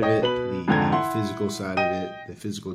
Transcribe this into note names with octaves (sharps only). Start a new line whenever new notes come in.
C#5 D#5 G5
B2 B4 B5 F#7
F2 G#2 D3 G5 A#5 G#6
E4 F#5 C6
D#5 G5 D#7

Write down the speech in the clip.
of it, the the physical side of it, the physical